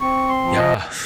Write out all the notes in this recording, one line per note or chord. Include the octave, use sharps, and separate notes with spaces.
C4 C#6
C6
F3
D#5